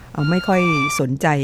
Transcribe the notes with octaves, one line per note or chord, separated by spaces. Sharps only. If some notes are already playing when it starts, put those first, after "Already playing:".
F6
D6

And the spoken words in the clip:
ไม่ค่อยสนใจ